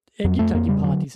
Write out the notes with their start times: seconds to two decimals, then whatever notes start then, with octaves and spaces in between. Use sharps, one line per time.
0.25 F2 F#3
0.39 F2 A3
0.54 F2 A#3
0.69 C#3 G3
0.83 D3 F#3